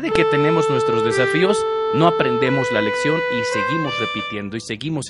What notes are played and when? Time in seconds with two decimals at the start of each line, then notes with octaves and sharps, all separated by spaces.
0.08 A4
1.12 G4
1.46 A4
2.49 B4
3.52 C5
3.86 D5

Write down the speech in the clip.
de que tenemos nuestros desafíos, no aprendemos la lección y seguimos repitiendo y seguimos